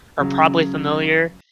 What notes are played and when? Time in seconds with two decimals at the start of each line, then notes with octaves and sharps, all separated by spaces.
0.19 C#3 F#3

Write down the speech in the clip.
are probably familiar.